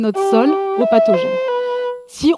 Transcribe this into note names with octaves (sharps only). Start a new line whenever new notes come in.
G4
G4
E5
C5
B4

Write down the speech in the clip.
notre sol aux pathogènes. Si